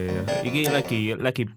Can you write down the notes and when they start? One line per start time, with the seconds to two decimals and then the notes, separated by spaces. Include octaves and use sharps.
0.09 D2
0.28 C3 G3 D4 G#4
0.47 F2
0.65 D3 F3 A#3 D4
0.85 F2